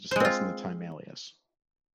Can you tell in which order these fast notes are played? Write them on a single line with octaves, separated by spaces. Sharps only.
C5 G#3 C4 F4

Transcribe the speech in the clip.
discussed in the Timaeus.